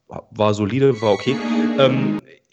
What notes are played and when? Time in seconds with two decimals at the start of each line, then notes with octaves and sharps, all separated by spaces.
0.90 C#6 B6 C#7
1.24 A3 A#3 D4 D#4 G#4
1.79 D#3 G#3 D#4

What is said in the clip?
war solide, war okay. Ähm,